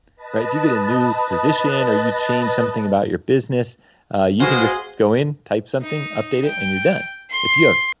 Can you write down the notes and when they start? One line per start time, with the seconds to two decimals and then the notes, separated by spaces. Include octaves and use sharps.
0.15 B4 D#5 A5
4.40 G#3 B3 F#4 G#4 C5 F5
5.81 D#4
6.44 G5
7.30 C6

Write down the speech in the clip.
right? If you get a new position or you change something about your business, uh, you can just go in, type something, update it, and you're done. If you have,